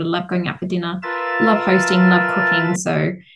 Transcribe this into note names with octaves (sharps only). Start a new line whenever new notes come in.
F4 A#4 B4 E5 A5 A6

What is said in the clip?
I love going out for dinner love hosting, love cooking. So